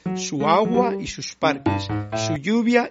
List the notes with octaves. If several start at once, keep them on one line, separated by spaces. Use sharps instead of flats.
F#3
G#3
F#3
G3
C#3
G2
G#2
A2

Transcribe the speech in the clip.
su agua y sus parques, su lluvia